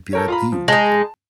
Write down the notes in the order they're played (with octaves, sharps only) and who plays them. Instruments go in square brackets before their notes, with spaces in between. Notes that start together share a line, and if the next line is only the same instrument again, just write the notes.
[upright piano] A4 A#4 C#5
F4 A#5 B5
F3
[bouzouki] G#3 D#4 [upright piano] A5